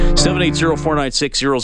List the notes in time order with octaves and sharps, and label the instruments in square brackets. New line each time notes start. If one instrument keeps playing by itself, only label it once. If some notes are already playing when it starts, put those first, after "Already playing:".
Already playing: [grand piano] D2 D3 F3 C5
D2 D3 F3 D5